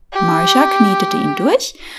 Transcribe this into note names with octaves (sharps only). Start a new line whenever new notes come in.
G4